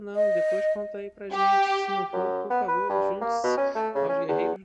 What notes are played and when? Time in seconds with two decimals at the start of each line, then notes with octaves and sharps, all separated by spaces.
0.16 D#5
1.33 G4
2.13 F#2
2.50 B3
2.68 B4
2.89 G2
3.21 A#3
3.44 B2
3.57 C#4
3.75 A3
3.95 C#3
4.09 C#4
4.28 E2